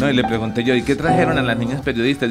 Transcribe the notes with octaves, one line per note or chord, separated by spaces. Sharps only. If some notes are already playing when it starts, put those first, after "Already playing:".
Already playing: A2 E3 A3 D4
G5
B1 B2 F#3 C4 F#5